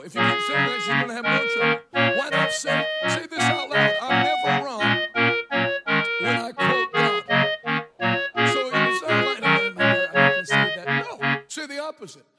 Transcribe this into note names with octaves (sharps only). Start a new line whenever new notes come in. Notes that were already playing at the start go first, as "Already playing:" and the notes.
A#2 F#3 A#3 C#4 G#4
C#3 F#3 C#4
C#3 A#3 C#4
D#3 G#3 C#4 A#4
D#3 A#3 C#4
A#2 A#3 C#4 C#5
D#3 F#3 C#4 D#5
D#3 A#3 C#4 D#5
A#2 F#3 C#4
A#2 A#3 C#4 F#5
C#3 G#3 C#4 D#5
A#2 F#3 A#3 C#4 F#5
C#3 F#3 A#3
A#2 G#3 C#4 D#5
A#2 A#3 C#4 A#4
A#2 F#3 A#3 C#4 C#5
D#3 G#3 C#4 A#4
A#2 A#3 C#4
D#3 F#3 C#4 F#4
D#3 A#3 C#4 G#4
C#3 F#3 A#3 D#5
D#3 A#3 C#4
A#2 F#3 A#3 C#5
A#2 A#3 C#4 G#4
D#3 G#3 C#4 F#4
A#2 G#3 C#4 G#4
D#3 F#3 C#4 A#4
A#2 G#3 C#4 C#5
C#3 F#3 A#3 C#4 C#5
C#3 G#3 C#4 D#5
C#3 A#3 C#4
C#3 A#3 C#4